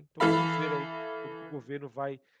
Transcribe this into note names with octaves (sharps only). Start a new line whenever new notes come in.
E3 A4 F5 B5